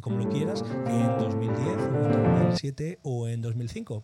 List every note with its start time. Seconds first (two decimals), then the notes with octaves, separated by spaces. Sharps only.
0.09 G2 G3
0.24 A2 A3
0.55 A#2 A#3
0.70 C3 C4
0.86 A#2 A#3
1.00 C4
1.09 A#3
1.16 A2 A3
1.48 G2 G3
1.63 A2 A3
1.78 C3 C4
1.93 D3 D4
2.05 A#3
2.10 C3 C4
2.24 F2 F3
2.40 F3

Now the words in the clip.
como lo quieras que en 2010 o en 2007 o en 2005?